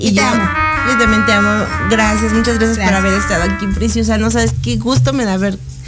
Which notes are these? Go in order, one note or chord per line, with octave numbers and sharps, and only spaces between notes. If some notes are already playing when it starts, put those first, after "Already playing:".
D#4
E4
D4
D#4
C#4
D#4
D4
E4
D#4
D4
C4
C#4
D4
E4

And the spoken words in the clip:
Y te yo- amo. Yo también te amo. Gracias, muchas gracias, por haber estado aquí, preciosa. No sabes qué gusto me da haber